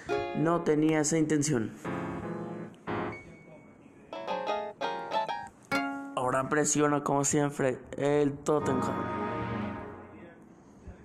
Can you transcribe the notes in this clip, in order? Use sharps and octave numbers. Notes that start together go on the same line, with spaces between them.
F4 G#4 C#5
F2 A2 C#3 F3
A#2 E3 F3 G#3
A1 F2 G#2 B2 F4 G#4
C#7
F#3 E4
F#3 C#4 D4 G#4 C5
A3 G#4 D#5 F5
C#4 F4 G4 G#4 A#4
F#3 G#3 B3 E5 A5
G5 G#5 A#5
C#4 F5
F#2 A#2 G#3 D#4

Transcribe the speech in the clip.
no tenía esa intención. Ahora presiona como siempre el Tottenham.